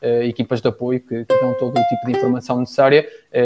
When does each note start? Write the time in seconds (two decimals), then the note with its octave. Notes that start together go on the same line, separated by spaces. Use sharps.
1.30 C5
1.76 F5
2.14 G4